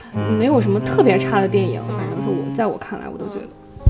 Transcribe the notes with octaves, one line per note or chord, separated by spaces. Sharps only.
G#2
A#2
C3
A#2
A#2
C#3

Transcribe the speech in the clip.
没有什么特别差的电影，反正是我在我看来我都觉得。